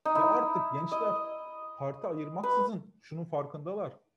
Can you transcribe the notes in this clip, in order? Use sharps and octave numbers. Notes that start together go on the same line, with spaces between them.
D#4
E4
D#5
B4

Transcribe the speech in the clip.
Ve artık gençler parti ayırmaksızın şunun farkındalar.